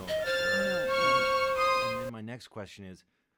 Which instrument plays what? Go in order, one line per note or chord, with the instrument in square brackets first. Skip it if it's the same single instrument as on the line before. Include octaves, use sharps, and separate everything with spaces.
[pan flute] D#5
[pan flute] C5 [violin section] F6 A6
[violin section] C#6 F6
C6 D#6